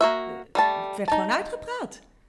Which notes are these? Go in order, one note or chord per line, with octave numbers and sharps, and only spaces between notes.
A#3 F#4 E5
G3 A3 A5
D#4 A5